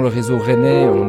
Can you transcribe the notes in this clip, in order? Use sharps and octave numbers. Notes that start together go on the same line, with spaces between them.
A#4
F4
G4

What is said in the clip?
le réseau rennais, on